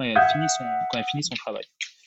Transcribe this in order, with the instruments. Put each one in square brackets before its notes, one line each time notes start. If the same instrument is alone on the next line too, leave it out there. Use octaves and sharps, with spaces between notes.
[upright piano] E5 F#5 D#6 G6 G#6